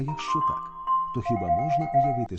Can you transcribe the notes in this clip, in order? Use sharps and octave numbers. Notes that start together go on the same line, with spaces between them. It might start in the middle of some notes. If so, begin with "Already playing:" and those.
Already playing: D#4 G4
A#5
D6
C6
C6
D6
C6
F5
G5
F5
G5
F5
G5
F5
G5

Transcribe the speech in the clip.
якщо так, то хіба можна уявити